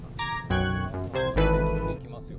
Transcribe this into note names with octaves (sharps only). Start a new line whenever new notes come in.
A#5 D6 G#6 A#6
B1 F#2 G5 C#6 F#6 G#6
F#2
C2 C3 C5 G#6
G#1 D#3 E3 A4 B4 D#7